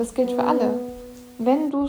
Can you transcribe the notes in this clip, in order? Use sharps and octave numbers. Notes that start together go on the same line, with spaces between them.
B3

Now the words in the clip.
das gilt für alle. Wenn du